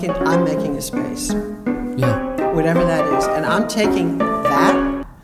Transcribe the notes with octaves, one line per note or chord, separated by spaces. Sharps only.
C#5
C#4 F#4
C5
G#3
B3 D4
G#3
B3 D4
C4 C#5
D#4 G4
C4 C5
D5
D#4 G4
D#5
A3 D#5
C#4 F#4
A3 D5
D5
C#4 F#4
C#5